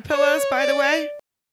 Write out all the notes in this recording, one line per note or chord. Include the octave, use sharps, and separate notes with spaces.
C#5
D5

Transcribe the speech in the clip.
pillows, by the way?